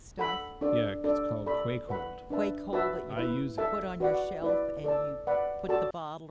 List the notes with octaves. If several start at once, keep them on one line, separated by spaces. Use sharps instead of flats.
A4 F#5 B5
D4 A4 D5
D4 A4 D5
A4 D5 B5
B4 F#5 B5
D4 B4 E5 A5
F#4 B4 E5 A5
E4 B4 E5
A4 E5 A5
F#4 B4 D5 F#5
E4 B4 D5
A4 D5 A5
B4 D5 F#5 B5
F#4 A4 D5 A5